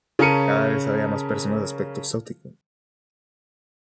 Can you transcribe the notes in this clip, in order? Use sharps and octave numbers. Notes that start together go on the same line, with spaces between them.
C#3 C#4 A#4 A5 C#7 D#7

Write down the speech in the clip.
Cada vez había más personas de aspecto exótico,